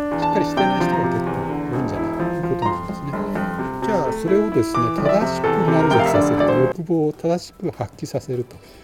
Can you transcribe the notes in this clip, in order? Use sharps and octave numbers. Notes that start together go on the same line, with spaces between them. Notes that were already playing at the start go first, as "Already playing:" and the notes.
Already playing: D4
E2
A5
D4
C3 G5
F3
A#5
C3
E2
D3
E1
E4
F3
F3
A#5
F2 C6
F2
G1
F2
C3
C3
A3
E4
E4
E3 D6
F2
D5
E5
C3
E2 A4
C3
A#4
F1 G5
F5
E5
D3 D5
E1 D5
C5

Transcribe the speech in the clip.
しっかりしてない人が結構多いんじゃないかということなんですね。うん。じゃあそれをですね正しく満足させると欲望を正しく発揮させると